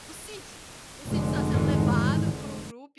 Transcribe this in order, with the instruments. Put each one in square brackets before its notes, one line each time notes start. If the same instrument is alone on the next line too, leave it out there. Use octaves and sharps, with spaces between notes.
[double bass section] F1 D3 G#3
[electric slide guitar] G#2 D#3 E3